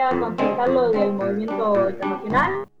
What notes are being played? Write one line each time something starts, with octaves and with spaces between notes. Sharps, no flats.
F2
D3 G#3 C4
F2
D3 G#3 C4
A#2
G3 D4
A#2
G3 D4
G1